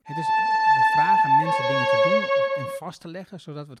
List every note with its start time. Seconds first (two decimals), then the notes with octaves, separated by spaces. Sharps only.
0.11 A5
1.45 C#5